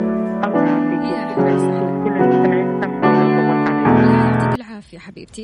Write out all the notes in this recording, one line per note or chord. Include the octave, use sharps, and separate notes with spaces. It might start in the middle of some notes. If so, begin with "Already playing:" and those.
Already playing: F#3 A3 E4 B4 D5
E3 B3 D4
C#3 F#3 C#4 G#4
C#3 F#3 B3 F#4
D3 A3 D4 F#4 B4
E2 B2 A3